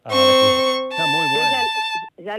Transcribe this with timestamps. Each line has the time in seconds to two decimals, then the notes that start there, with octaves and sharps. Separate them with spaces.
0.11 C4 C#6
0.93 A5